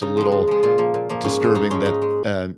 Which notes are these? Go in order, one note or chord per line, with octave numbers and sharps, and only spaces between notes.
C#3 D#4
F3 G#3
C#3
F3 G#3
A#2 F4
F3 A#3
A#2
F3 A#3
G#2 C#4
F3 G#3
G#2 D#4
F3 G#3 C#4
G#2 D#4
G#3